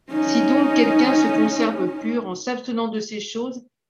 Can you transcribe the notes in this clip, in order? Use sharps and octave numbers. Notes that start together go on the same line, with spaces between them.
C#4 D#4